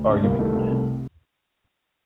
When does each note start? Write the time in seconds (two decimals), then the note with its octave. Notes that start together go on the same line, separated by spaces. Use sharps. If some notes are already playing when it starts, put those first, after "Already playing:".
Already playing: D2
0.08 C3 D4
0.23 C2 A#3
0.39 D#3 A3
0.55 C2
0.70 C3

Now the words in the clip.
argument go down?